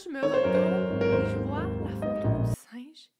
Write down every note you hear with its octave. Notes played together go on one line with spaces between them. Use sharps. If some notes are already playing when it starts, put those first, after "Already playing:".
D#3 C#5
C5
F#2 A#4
C5
F#2
G#1
A#4
D#2 C5
D#3
D#2
D#2
G#2 D#5
A#1